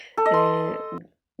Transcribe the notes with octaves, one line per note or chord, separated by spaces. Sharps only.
A4
D#5
C6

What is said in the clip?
É...